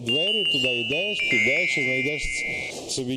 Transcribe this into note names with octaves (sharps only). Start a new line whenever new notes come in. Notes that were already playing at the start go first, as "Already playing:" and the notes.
F7
F#7
F7
E7
D#7
D7
C7
C#7
D7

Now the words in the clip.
двері, туди йдеш, підеш і знайдеш собі